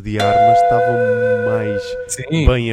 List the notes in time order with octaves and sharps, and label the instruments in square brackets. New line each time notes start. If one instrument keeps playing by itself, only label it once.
[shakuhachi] B4 [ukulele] F5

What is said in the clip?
de armas, estavam mais sim, bem